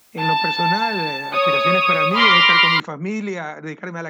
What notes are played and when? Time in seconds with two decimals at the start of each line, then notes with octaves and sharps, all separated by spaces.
0.18 A5
1.32 C#5 D#6
2.14 B5 C6 D6 F6 A#6